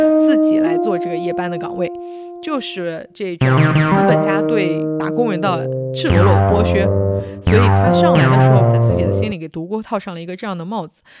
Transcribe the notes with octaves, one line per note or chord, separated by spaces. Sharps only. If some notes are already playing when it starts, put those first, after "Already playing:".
Already playing: D#4
F4
C3
D#3
D#3
G3
D#3
C3
F2
G2
F2
G2
F2
G2
F3
D#3
C3
A#2
F2
G2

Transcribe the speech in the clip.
自己来做这个夜班的岗位，就是这种资本家对打工人的赤裸裸的剥削。所以他上来的时候，在自己的心里给独孤套上了一个这样的帽子，